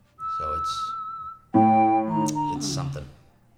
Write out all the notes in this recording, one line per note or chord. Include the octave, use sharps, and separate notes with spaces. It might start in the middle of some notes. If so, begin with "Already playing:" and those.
E6
A2 G5
A#5
A#5